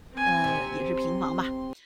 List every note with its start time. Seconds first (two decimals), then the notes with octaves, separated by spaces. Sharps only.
0.12 C4 G#5
0.44 C3
0.95 C6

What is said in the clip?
呃，也是平房吧。